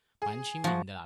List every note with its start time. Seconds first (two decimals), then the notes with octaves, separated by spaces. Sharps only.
0.22 G#4
0.64 F3 F#4